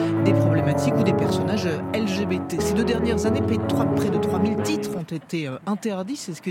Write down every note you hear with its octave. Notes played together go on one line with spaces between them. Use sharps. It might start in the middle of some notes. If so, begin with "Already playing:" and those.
Already playing: A2 E3 E4
C#4
D3 D4
F#2 C#3 C#4
D3 D4
F#2 A2 A3
G#3
F#3
E2 G#3
F#3
G#3
F#2 A2 A3
C#4
D3 D4
G#3
A3
G#3
G#3
G#2 G#3